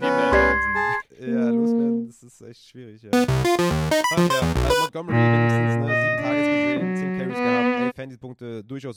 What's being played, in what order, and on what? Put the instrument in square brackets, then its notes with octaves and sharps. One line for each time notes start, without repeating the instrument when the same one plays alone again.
[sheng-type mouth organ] B3 C#4 B4
[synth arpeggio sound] C2 G4 D5 [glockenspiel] C6 G#6 C7
[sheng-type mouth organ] G#4 A5
[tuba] A#3
[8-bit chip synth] B3
C2
F4
F3
D#2
D#4
B5
F3
C5
E2
B1
B4
[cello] A#2
D#5
D4
F#3
B3